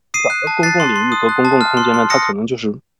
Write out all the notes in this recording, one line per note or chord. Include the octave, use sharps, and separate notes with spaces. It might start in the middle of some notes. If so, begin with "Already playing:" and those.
D#6 C7 D#7
F#6
A5
F#6 A6 C7
C6
C6
D#6
F#6
A5
F6
C6
C6
D#6 A#6 C#7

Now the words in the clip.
小的公共领域和公共空间呢，它可能就是